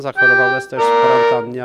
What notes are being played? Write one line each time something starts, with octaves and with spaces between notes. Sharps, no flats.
G4 G5
A#4 D5 A#5